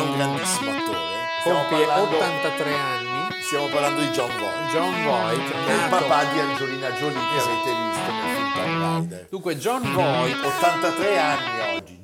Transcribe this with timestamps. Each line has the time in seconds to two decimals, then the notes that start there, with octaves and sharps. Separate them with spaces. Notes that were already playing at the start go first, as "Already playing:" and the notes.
Already playing: C#3
0.33 E3
0.43 F#3
0.53 B3
0.62 C#4
0.78 E4
0.93 E4
2.11 C#4
2.71 F#4
3.31 F#4
3.59 E4
3.73 C#4
3.86 E4
4.19 F#4
4.30 F#4
4.39 E4
4.79 C#4
4.93 A3
5.08 F#3
5.23 E3
5.39 C#3
5.53 E3
5.68 A3
5.78 C#4
5.88 B3
5.98 C#4
6.57 F#4
7.16 E4
7.96 F#3
8.10 A3
8.23 B3
8.34 C#4
8.55 F#3
8.65 E3
9.84 C#3
9.98 C#3
10.14 E3
10.24 B3
10.33 C#4
10.43 F#4
10.58 E4
11.02 C#4
11.31 F#4
11.38 E4
11.47 F#4
11.61 E4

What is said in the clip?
è un grandissimo attore. Stiamo Compie parlando, 83 anni. stiamo parlando di John Voight, John Voight, che è il nato... papà di Angelina Jolie che Esatto. avete visto nel film Tomb Raider. Dunque, John Voight 83 anni oggi,